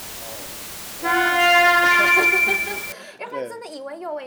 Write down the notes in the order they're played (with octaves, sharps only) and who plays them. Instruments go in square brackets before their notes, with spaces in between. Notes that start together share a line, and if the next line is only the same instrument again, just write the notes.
[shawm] F4 [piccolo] F#5
[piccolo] F5
D7